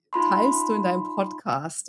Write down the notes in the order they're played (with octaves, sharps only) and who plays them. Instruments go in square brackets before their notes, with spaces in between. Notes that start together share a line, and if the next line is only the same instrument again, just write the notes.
[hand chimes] D#4 F4 B5 C6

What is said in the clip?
teilst du in deinem Podcast.